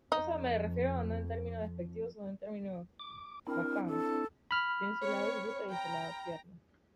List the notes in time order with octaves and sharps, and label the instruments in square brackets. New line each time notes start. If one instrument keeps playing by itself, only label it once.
[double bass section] F2 [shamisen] D#4
[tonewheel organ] D6
[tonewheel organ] C4 D4 E4 [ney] A#4
[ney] A4
[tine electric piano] B5 F6
[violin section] C4 C#5
G5 A#5